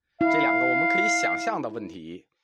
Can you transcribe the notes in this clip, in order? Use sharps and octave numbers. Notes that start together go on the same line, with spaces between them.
E4 F5